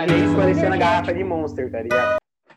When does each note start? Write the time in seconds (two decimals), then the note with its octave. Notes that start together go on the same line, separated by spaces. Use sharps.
0.08 E2 G2 E4
1.91 B4 D#5